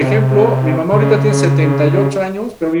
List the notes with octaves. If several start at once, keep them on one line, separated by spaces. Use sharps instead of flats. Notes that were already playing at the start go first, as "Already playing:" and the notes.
C3
C#3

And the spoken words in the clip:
ejemplo, mi mamá ahorita tiene 78 años, pero mi